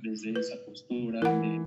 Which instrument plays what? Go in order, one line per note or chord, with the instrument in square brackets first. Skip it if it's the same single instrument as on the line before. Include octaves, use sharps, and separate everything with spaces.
[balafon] B4
[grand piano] E3 [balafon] A#4 F#5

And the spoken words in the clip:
desde esa postura de,